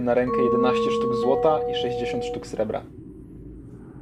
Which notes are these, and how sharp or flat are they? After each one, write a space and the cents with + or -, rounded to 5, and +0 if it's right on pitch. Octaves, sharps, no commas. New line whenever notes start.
A3 +15 A#4 +0 C#6 +0
B4 -40 F#5 +0